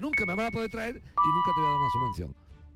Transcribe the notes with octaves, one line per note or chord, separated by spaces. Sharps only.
C#7
B5 D6